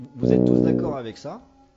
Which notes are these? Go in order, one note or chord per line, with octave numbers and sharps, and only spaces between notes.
B1